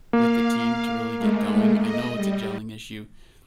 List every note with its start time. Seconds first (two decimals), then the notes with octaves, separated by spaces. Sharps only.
0.13 A#3 F5
1.18 G#3 A3
1.82 D#5
2.15 G3